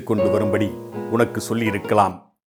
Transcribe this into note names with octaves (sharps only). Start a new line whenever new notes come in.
A#2 G#3 B3 C#5
A#2 G#3 B3
F#2 D#3 F#3 B4
A#4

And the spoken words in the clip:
கொண்டு வரும்படி உனக்கு சொல்லியிருக்கலாம்.